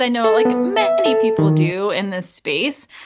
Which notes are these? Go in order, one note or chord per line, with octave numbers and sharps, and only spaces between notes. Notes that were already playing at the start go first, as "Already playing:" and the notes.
A4
B3
E5
A4
D#3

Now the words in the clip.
I know like many people do in this space.